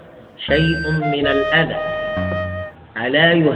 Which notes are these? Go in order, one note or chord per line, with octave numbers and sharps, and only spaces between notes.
D2 G6
F5
D#1 D#5
D#5
F#2